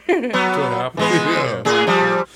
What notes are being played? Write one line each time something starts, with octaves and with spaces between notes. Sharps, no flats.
F#3 B3
E3 G#3 B3
A2 G#4
F3 G3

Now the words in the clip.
That's what happens. Yeah. yeah.